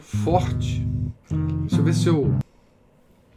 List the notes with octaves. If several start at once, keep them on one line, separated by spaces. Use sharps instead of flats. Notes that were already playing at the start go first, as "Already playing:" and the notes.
G#2
D1 G1 B2
F1 D#3
A2 D#3 F3 B3
D2 G2 C3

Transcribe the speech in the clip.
forte. Deixa eu ver se eu